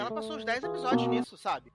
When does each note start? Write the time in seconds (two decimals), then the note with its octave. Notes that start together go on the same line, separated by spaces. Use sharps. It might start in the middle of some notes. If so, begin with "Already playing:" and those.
0.10 A3
0.63 E3 F4 G#4
0.91 B2 A#3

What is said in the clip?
Ela passou os 10 episódios nisso, sabe?